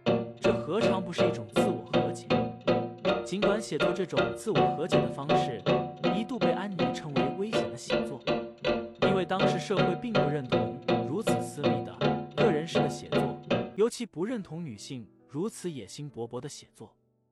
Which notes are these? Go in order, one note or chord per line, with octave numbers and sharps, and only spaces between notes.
A#2 F#3 A#3 D4
A#2 F#3 A#3 D4
A#2 F#3 A#3 D4
A#2 F#3 A#3 D4
A#2 F3 B3 D#4
A#2 F3 B3 D#4
A#2 F3 B3 D#4
A#2 F3 B3 D#4
F#3 D4 F4 A#4 D#5
F#3 D4 F4 A#4 D#5
F#3 D4 F4 A#4 D#5
F#3 D4 F4 A#4 D#5
D3 F3 B3 D4 F#4
D3 F3 B3 D4 F#4
D3 F3 B3 D4 F#4
D3 F3 B3 D4 F#4
F3 B3 D#4
F3 B3 D#4
F3 B3 D#4
F3 B3 D#4
A#3 D4 F4 B4
A#3 D4 F4 B4
A#3 D4 F4 B4
A#3 D4 F4 B4
D3 F#3 B3 D#4 A#4
D3 F#3 B3 D#4 A#4
D3 F#3 B3 D#4 A#4
D3 F#3 B3 D#4 A#4
A#2 F3 B3
A#2 F3 B3
A#2 F3 B3
A#2 F3 B3
D3 G#3 B3 F4
D3 G#3 B3 F4
D3 G#3 B3 F4
D3 G#3 B3 F4
B2 F#3 A#3 D#4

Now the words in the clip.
这何尝不是一种自我和解？尽管写作这种自我和解的方式一度被安妮称为危险的写作，因为当时社会并不认同如此私密的个人式的写作，尤其不认同女性如此野心勃勃的写作。